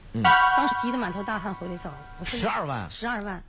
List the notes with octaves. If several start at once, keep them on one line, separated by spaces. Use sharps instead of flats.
F#5 B5 C#6 F6 G6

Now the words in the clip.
嗯。当时急得满头大汗回来找我。十二万。十二万。